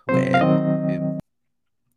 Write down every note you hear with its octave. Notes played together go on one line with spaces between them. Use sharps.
C3 F#3 C4 C5
F5
D#3 F#3 C4 D#5